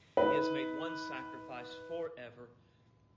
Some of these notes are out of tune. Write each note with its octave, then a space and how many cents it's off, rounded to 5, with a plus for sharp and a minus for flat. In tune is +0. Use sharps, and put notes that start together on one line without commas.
D#4 +40 B4 +0